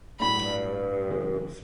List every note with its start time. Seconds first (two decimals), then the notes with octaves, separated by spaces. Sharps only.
0.20 A2 F#3 A3 D4 B5
1.08 C#3 E3 G#3 C4